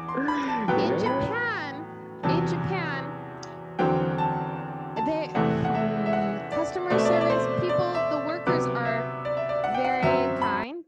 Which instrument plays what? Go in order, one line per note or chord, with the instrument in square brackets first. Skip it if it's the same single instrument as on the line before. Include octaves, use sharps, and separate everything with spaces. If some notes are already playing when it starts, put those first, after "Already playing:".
Already playing: [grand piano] E2 D6
C6
B5
A5
A2 F#3 B3 G5
B5
E2 C3 F#3 A5
E2 D3 F#3 C4 G5
A5
A5
E2 C3 E3 A3 F#5
F#5
E5
E5
F#5
D5
B2 A3 C4 D5
E5
D5
E5
D5
C5
D5
E5
C3 F#3 B3 D6
E5
D5
E5
D5
F#5
G5
F#5
F#2 F#3 C4 E5
B5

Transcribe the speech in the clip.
Yeah. in Japan, in Japan, they mm, customer service people, the workers are very kind.